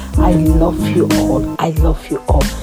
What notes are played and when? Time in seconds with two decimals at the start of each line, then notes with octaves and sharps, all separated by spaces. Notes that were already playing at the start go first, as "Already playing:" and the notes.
0.17 F2 D#3 D#4
0.78 G#2 D#3
1.10 D#4